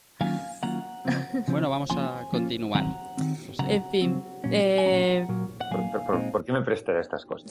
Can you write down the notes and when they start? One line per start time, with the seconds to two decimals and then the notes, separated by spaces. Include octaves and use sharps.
0.21 D#3 F#3 A#3 C#4 F4 F5 G#5
0.63 D#3 F#3 A#3 C#4 F4 F#5 A#5
1.05 C#3 F3 C4
1.48 C#3 F3 C4
1.90 F3 A#3 C#4 F4 G#5 C6
2.32 F3 A#3 C#4 F4
2.75 D#3 F#3 C4 F#5 A#5
3.17 D#3 F#3 C4
3.59 C#3 F#3 C4 F#5 A#5
4.02 C#3 F#3 C4
4.44 A#2 F#3 C#4
4.78 G#5
4.86 F#3 C#4 F#5 A#5
4.91 A#2
5.29 A#2 F#3 A#3
5.61 F#5
5.71 A#2 F#3 A#3 F5 G#5
6.13 A#2 G#3 C4 D#4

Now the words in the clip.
bueno, vamos a continuar. No sé. En fin, eh, ¿Por, por- por- por qué me prestas estas cosas?